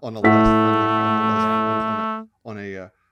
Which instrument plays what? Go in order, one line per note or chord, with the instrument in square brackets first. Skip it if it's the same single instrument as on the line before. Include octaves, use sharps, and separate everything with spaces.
[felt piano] A2 F#5 B6 [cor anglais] A3